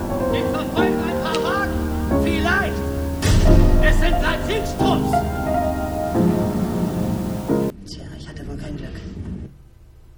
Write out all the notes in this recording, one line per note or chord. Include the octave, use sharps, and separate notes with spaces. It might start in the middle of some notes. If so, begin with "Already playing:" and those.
Already playing: G1 F2 D#3 G3
C#5
C5
A#4
C5
D#2 D#3 G3 A#4
C5
A#4
C5
C#2 C#3 G#3 C#5
G1 G2 F3 D#5
F5
C2 C3 D#3 G#3 G5
F5
D#5
F5
D#5
A#1 G#2 F3 G#3
C#3 F3 G#3 A#4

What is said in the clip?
dich verfolgen ein paar Wagen. Vielleicht. Es sind drei Kriegstrupps. Tja, ich hatte wohl kein Glück.